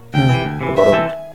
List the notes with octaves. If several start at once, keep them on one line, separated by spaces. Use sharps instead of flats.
D2 G5
C3 E3
D2
C3 E3
G2 E5
E3 C4 A4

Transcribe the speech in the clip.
Mm. på godt og ondt.